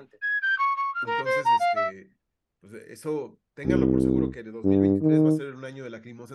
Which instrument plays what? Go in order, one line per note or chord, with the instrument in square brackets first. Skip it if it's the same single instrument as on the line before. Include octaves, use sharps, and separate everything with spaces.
[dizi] G#6
G6
C#6
C#6
F6
A#4
C5
A#5
F5
E5
[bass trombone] C2
G2
D#3